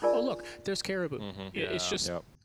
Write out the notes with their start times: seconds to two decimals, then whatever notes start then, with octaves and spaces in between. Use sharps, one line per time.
0.02 D#4 F4 G#4 A#4 D5 G#5